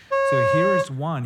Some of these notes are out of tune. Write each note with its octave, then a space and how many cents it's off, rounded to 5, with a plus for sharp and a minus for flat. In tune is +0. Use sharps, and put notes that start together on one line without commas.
C#5 -25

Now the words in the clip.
So here is one.